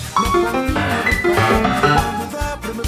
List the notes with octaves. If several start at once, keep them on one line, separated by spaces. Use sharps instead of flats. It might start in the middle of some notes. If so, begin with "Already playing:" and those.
C#6
F4
C4
G1
D#2
B6
F4
A2
A3
C2
D3
G#5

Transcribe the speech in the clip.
na pontinha do pé, me